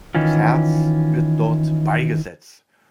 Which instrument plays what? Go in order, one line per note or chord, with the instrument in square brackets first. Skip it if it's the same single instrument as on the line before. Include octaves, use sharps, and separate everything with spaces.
[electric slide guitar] D#3 E3 C#4 F4